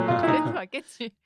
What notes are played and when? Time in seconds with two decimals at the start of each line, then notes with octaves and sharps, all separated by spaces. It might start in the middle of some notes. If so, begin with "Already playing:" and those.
Already playing: A#2 F#3 A3
0.08 F4
0.23 E4
0.28 D#4